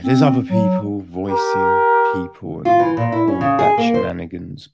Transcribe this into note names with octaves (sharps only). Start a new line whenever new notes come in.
C4
F#3
G4 A#4
F4
E3
A#2
E4
C#4
C#3
G#4
A#3
C5